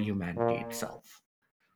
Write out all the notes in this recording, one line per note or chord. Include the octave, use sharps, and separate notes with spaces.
A#2